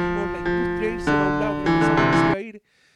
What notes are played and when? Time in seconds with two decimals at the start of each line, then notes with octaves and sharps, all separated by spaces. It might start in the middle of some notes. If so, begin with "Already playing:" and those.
Already playing: F3
0.45 F3
1.07 D3
1.66 E3
1.81 D3
1.97 C3
2.13 E3